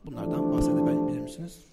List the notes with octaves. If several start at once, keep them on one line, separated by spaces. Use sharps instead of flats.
E3 F3 G3 A3 C4 D4